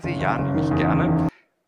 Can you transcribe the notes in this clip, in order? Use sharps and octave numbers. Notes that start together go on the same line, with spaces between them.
F#1
F#1
F#1
D#3
E2
F#1
D#3